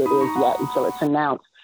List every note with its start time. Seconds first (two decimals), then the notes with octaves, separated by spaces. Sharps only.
0.06 D#4 B5 D#6
0.21 A#5 C#6
0.36 F#5 A#5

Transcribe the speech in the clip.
it is yet until it's announced.